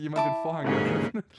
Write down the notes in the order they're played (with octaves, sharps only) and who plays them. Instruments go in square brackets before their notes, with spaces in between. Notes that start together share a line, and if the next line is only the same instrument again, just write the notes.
[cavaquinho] E4 A5 D6
[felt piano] D2 G#2 C3 [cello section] A#3 C#4 G#4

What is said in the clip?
jemand den Vorhang geöffnet.